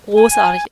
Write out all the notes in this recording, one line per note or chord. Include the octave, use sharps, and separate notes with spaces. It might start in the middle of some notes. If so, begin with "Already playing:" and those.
G#5